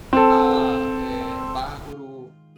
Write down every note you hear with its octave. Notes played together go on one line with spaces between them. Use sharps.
C4 A4